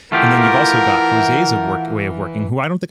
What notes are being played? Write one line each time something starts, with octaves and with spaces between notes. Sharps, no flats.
E3 A3 F4 G4 A#4 F#5